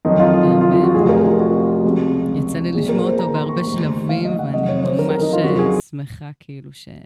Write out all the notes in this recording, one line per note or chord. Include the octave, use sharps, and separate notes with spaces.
F2 D#3 F#3 D#4
F4
F4
F4
F4
F#4
F1 F2 C3 G#4
A#4
F4
F#4
C#2 C3 F3
A#1 A#2 F3 G#4
A#4
C5
A#5
C6
C#6
F1 D#2 D#3
F5
D#5
F#5
F2 D#3 F#3 D#5
C#5
C5
A#4
A#4
D#4
F4
F2 C#3 F#3 F#4
G#4